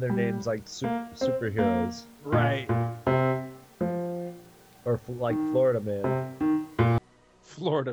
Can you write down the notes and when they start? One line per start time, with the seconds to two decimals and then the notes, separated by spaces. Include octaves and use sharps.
0.10 G3
0.84 A#3
1.21 C4
1.58 A#3
2.32 A#2
2.69 A#2
3.07 C3
3.81 F3
5.30 D#3
6.04 C3
6.41 D#3
6.79 A#2